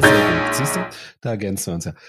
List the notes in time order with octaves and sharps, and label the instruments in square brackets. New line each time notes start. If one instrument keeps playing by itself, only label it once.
[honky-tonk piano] A#1 G#3 D#4 C#5 G6 A6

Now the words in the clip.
Sehr gut. Siehst du? Da ergänzen wir uns ja.